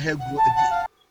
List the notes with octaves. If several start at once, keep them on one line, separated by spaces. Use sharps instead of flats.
F#5
A5
F#5
F5